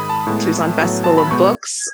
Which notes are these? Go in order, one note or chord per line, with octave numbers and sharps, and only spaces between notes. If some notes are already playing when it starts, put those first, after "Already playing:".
Already playing: G#2 D#3 G#3 B5 D#6
A5
A2 G#3 B3
A2 F#3 B3
A5
B5
B2 G#3 B3 C#6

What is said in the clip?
Tucson Festival of Books